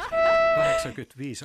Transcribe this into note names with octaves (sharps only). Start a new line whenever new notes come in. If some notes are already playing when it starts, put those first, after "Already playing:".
E5